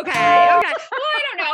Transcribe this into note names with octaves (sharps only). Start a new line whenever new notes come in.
F4